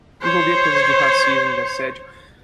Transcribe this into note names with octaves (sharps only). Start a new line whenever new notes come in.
C5 C#5